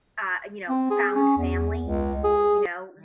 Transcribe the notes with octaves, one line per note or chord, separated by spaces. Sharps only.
C4
G#4
C#4
E2
C#2
G#4